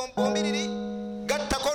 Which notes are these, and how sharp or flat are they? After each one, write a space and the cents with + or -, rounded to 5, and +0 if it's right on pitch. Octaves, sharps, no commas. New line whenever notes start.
G#3 +0 B4 -40 F#5 -30